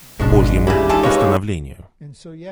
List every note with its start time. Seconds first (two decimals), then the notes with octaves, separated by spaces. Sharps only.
0.20 G#1 B2 G#3 C#4 D4
0.67 E2 C#3 E4 G4
0.89 D#4 F4 G#4 A4
1.03 G#3 A#3 B4 C#5